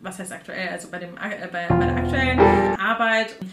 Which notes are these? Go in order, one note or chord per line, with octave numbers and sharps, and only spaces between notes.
E1 E2 F3 F4
A#2 G3 A4